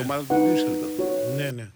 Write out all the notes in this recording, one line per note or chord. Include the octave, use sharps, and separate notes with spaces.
D#4 B4 F#5
F#4 C#5